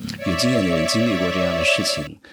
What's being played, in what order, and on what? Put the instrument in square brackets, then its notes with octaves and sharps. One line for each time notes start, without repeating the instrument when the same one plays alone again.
[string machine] C#5 D5 E5